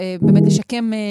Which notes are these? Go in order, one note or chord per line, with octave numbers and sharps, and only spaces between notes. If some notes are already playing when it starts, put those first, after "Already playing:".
D#3 G3 A#3 E4 G#4